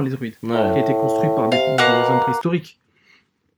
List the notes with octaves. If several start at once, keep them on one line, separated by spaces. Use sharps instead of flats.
A2
C3 F5
B2 A#3 F5 F#5